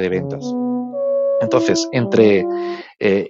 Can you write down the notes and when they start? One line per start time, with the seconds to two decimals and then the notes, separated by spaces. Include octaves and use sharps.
0.12 C#3
0.41 B3
0.94 C#5
1.47 E4
2.01 G3
2.36 F4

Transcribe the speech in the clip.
de ventas. Entonces, entre, eh,